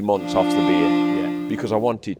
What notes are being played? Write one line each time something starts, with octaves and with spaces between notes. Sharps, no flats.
F3 D4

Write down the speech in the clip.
months off the beer Yeah. because I wanted